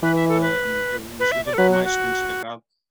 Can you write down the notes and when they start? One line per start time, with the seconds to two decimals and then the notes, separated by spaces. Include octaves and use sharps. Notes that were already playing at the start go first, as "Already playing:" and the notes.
0.03 E3 B4
0.16 E5
0.29 A4
0.42 B4
1.19 B4
1.32 E5
1.46 D5
1.54 A4
1.58 F#3 B4
1.71 F#4
1.84 F#4